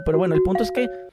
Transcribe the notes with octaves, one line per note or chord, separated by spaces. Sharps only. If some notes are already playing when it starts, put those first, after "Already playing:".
Already playing: C#5
F#4
F#4
F5
C#5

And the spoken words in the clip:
Pero bueno, el punto es que